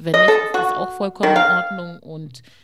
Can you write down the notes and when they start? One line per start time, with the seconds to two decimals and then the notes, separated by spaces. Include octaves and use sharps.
0.14 D#5
0.28 A4
0.54 F#4
1.23 D#3
1.36 F5